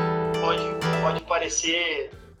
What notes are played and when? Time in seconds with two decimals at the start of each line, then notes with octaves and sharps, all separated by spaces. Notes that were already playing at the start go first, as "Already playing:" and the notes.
Already playing: E2 E3 G3 A4 D5
0.34 D5
0.58 E5
0.81 E2 E3 G3 D5
0.93 E5